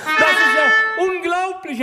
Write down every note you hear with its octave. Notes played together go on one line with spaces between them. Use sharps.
D#4
A4
F#4
A4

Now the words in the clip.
Das ist ja unglaublich.